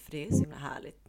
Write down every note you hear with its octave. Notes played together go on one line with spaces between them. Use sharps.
G2 D3 F3 G#3 C4